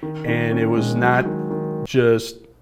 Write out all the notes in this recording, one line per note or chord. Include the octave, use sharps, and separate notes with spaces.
D#3
D#3
C#4
G#3
F#3
D#3
D#3